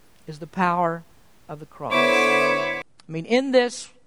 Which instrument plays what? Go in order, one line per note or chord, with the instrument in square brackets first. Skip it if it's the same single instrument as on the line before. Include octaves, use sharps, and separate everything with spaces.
[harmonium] D3 B3 C5 [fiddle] E4 [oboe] C#5 [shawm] D6